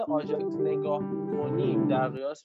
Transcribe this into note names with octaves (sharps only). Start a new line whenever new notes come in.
D3 D4
G3
A4
E3 G4
E4
D3
G4
D3
G3
G3
G3
E3
G4
G3 A4
C3
D3
A3 G4
E3 E4
G3
D4
D3 G4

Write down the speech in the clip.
آژاکس نگاه می‌کنیم در قیاس